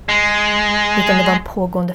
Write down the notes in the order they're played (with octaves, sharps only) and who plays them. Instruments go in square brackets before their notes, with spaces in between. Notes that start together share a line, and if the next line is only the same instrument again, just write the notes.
[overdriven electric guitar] G#3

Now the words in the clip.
Utan det var en pågående